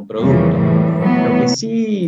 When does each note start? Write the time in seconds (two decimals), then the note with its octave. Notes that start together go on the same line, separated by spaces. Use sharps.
0.16 F2 C#3 E3 G3 A#3
0.57 A2 E3 G3
0.97 A2 F#3 B3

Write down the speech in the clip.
un producto, ¿no? Lo que sí,